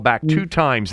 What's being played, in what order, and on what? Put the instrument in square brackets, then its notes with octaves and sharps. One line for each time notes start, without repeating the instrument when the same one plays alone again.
[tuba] D#3